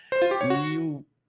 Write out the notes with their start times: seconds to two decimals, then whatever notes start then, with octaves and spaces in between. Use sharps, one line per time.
0.12 C5
0.22 F4
0.31 G4
0.41 C#5
0.50 F#4